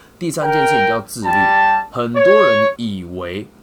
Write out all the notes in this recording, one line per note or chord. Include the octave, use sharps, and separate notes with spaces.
A#4 G5
G3 A5
C#5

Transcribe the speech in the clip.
第三件事情叫自律，很多人以为，